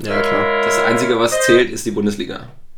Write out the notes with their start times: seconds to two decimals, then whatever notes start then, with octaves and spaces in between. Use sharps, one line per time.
0.10 G#3 E4 A#4 C#5 E5 F5
1.32 C5 D#5